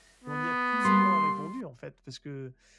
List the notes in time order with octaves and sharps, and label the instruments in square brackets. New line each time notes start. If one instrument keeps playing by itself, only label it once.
[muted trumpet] B3
[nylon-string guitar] G3 A#3 [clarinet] C6